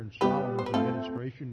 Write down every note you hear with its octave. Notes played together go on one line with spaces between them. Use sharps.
G3 B3 G4 B4
C5
B4
A3 C4 F4 A4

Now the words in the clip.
in Solomon's administration